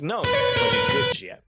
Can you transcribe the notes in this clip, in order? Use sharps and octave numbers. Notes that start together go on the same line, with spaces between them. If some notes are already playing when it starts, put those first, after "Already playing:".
B4
C#5
B4
A#4
B4
B4